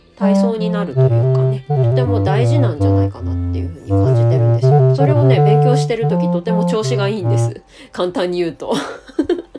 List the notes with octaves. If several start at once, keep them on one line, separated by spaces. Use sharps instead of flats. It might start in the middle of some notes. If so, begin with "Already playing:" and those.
G3
F3
C3
A#2
C3
D3
C3
A#2
C3
G2
D3
C3
A#2
G2
F2
G2
C3
A#2
C3
A#2
C3
D3
C3
D3
C3
A#2
C3
D3
D3
F3
F3
C3
A#2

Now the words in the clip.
体操になるというかねとても大事なんじゃないかなっていうふうに感じてるんですよ。それをね勉強してる時とても調子がいいんです。簡単に言うと。